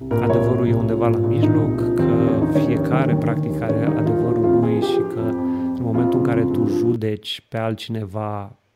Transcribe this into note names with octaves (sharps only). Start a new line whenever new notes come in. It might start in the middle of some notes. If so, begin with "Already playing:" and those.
Already playing: C2
A#2 A#4
C2 C#5
A#2
C2
F3
A#2
A#2
A#2 D#4
C2
F3
D#2 C4
C4
D#2
C#4
D#2
D#4
D#3 C#4
D#2
D#3
D#3
D#3
D#2
D#2 C#4
D#3 D#4
D#2 F4
F3 F4
F2 F4
F3 G#4
F3 G4
F3
F2
F2
F2
F2
F2 F4
C#3
F2
G2
F3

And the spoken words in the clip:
adevărul e undeva la mijloc, că fiecare practic are adevărul lui și că în momentul în care tu judeci pe altcineva